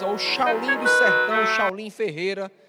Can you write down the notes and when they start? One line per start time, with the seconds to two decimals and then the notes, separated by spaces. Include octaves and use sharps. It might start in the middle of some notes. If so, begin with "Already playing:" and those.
Already playing: B2 F#3
0.18 E2
0.46 F#2 D#4
0.65 C#5
0.75 D#3
0.83 B4
1.02 F#3
1.31 A3